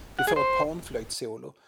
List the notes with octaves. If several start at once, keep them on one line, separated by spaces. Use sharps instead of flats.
F#5
G#4
C5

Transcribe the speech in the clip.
Vi får ett panflöjtsolo.